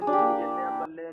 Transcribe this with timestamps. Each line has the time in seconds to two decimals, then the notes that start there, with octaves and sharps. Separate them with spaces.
0.01 G#4
0.07 D4
0.13 G4
0.19 A#3